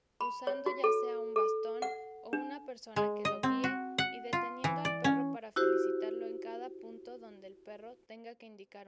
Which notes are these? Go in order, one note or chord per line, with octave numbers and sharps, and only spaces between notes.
B5
C#5
F#4
A4
A4
F#5
D4
G#3
D#5
C4
F#4
F#5
F4
E3
D5
C#4
E4 F#4 G4 C5